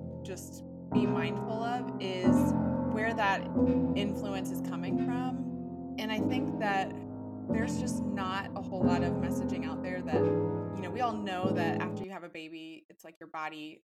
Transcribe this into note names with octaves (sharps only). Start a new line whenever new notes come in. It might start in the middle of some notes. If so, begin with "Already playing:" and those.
Already playing: F1 E3
C2 B2 G#3
F1 E2 B2 A3 D4
F1 F2 C3 E3 B3
E2 C3 F3
G#1 G#2 E3 G#3 D4
F1 E2 B2 A3 D4
F1 E2 C3 G#3 C4
G#2 E3 G#3 D4 G#4
A2 E3 G#3 D4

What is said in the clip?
just be mindful of is where that influence is coming from. And I think that there's just not a whole lot of messaging out there that you know we all know that after you have a baby it's like your body